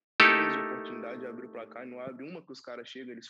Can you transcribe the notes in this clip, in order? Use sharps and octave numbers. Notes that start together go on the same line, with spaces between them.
A3 A#3 D#4 E4 G4 A4